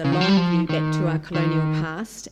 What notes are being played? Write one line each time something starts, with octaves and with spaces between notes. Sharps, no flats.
C#3
D#3
F3
G3
F3
D#3
D#3